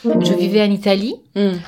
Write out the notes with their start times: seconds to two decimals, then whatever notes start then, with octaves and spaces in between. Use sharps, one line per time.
0.04 A#3
0.10 D#4
0.15 F3